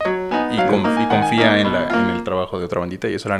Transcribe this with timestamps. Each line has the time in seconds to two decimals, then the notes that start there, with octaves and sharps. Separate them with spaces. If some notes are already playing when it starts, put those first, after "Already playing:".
0.01 D#5
0.05 F#3 C#5
0.31 B3 D#4 G#5
0.58 F#3 F5
0.84 A#3 D#4 A#5
0.97 G#5
1.10 D#3 F#5
1.22 G#5
1.38 A#3 D#4
1.64 B2
1.90 A#3 F4